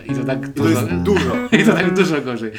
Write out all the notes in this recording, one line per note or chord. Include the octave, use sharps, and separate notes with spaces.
C#3
A2
F2
B3
D#3
F#3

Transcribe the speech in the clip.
I to tak I to dużo. jest dużo. I to tak dużo gorzej.